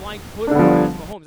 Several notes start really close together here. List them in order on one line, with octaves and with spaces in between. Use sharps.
D4 D3 B3 F3 G3